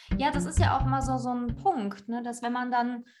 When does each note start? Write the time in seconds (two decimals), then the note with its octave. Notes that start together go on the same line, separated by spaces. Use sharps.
0.11 G3
0.34 F3
0.57 G2
0.80 C3
1.03 C3
1.49 C#3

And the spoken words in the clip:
Ja, das ist ja auch mal so, so ein Punkt, ne, dass wenn man dann